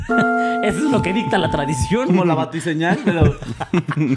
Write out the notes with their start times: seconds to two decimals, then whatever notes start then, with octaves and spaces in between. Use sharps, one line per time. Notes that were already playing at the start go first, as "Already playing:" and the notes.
0.09 B3 A4 F5 F6
0.85 A5